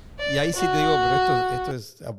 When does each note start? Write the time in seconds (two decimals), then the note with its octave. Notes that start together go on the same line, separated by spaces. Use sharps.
0.20 D5
0.55 F#4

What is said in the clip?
y ahí sí te digo, pero esto, esto es